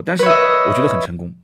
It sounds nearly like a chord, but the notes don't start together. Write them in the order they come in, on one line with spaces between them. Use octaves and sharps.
B4 C#5 E5 D#5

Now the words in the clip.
但是我觉得很成功。